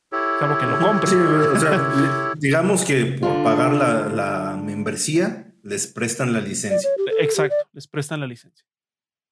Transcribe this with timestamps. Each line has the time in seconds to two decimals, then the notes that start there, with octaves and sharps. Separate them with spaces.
0.12 E4 G4 A4 C#5
3.23 D3 D4 F4
6.70 D5
6.84 C#5
6.98 G4
7.10 A4
7.36 G4
7.50 D5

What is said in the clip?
salvo que lo compre. Sí, o sea, digamos que por pagar la, membresía les prestan la licencia. Exacto, les prestan la licencia.